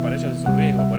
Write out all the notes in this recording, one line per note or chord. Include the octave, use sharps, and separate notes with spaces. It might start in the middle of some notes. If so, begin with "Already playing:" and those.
Already playing: C3 E3 B3 E4 E5
D2 C3 G3 F#5
E5